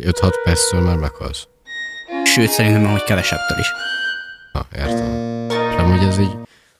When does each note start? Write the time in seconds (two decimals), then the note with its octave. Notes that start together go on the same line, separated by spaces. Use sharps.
0.13 A#4 B4
1.67 A#6
2.08 C#4 F4
2.43 D#4 G#4
2.84 F#4 D5
3.20 F5 F6
3.76 F#6 G6
4.85 A#2
5.50 D#4 A#4 C#6 A6